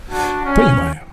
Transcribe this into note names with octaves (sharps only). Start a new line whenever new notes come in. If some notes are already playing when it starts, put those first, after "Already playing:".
D4 F#4
C#4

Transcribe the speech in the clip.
Понимаю,